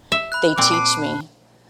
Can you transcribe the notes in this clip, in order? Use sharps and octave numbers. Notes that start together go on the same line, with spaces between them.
E5
B5 F#6
A#2 C4 D6
A5 C7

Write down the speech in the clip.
They teach me.